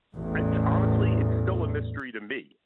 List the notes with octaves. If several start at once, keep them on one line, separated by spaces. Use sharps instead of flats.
A1 E2